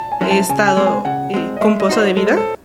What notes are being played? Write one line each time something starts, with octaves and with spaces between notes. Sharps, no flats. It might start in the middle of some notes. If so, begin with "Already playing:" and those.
Already playing: A5
G#5
F#3 C#4 E4 C5
A5
C#3 G#5
G#5
G#3 C4
G#5
C#3 F#5
G#3 C4
D#5
G#3 E5
D#5
D#4 F#4 C5
C#5
G#3 A4
C5
A4